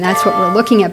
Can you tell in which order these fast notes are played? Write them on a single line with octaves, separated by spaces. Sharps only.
A4 E5 D5 F5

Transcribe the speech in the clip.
That's what we're looking at.